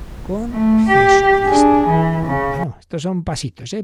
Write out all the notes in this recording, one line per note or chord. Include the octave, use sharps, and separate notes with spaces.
A3
G4
D4 G#4
E3
C#3